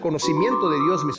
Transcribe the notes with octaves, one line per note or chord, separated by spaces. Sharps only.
D4 F#4 B4 B5 C#6
A#5 C6
C6 D6
C#6 D#6
D6 E6